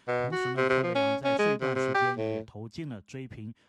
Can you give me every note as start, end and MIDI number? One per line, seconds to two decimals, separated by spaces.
0.08 0.27 47
0.32 0.52 66
0.57 0.69 48
0.69 0.79 48
0.83 0.94 53
0.95 1.16 61
1.24 1.37 61
1.39 1.53 56
1.61 1.75 48
1.75 1.91 48
1.94 2.11 67
2.16 2.39 45